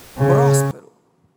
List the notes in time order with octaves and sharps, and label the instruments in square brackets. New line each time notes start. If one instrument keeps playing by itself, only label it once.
[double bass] C#3